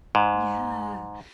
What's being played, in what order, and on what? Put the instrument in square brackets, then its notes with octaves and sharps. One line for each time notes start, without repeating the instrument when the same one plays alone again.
[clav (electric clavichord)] G#2